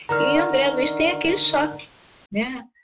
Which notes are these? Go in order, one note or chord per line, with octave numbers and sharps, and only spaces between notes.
D3 D#3 A#5 F6